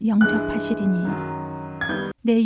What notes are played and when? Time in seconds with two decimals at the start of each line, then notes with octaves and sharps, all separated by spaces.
0.21 G2 E3 G#3 F#6
1.05 F#2 D#3 F#3
1.81 G#6
1.89 D#3 G3 B3 D#4 G6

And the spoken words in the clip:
영접하시리니 내